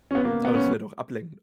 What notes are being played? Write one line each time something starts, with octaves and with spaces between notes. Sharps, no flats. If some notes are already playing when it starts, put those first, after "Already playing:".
C#4
B3
A#3
B3
C#4